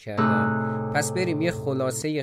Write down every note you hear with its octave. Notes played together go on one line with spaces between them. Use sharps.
A2 C3 D#4 G#4 E6 F#6